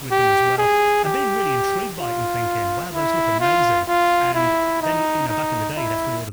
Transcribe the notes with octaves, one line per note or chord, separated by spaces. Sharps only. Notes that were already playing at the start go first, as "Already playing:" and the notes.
G4
G#4
G4
F4
E4
F4
F4
E4
D#4
D#4
E4